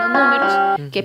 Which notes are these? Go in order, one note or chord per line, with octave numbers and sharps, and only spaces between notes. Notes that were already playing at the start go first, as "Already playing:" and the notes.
Already playing: F4
C#4
G3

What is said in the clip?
los números que